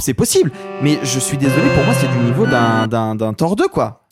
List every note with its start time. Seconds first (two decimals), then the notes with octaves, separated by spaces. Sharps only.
0.52 G3 F#4
1.45 C3 E3 F3 F4 C5 C#5
2.43 G3 B3 D4 F#6